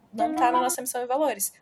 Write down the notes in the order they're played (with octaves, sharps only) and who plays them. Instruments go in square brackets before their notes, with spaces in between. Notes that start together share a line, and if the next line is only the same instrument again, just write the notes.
[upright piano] D#4 [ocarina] F5
[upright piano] E4 [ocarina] F#5
[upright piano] F4 [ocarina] B5